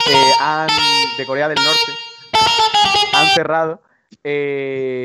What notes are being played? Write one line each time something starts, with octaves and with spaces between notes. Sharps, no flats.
A#4
B4
A#4
A4
A#4
A#4
A4
A#4
A4
G#4
G4
G#4
G4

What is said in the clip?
han, de Corea del Norte, han cerrado.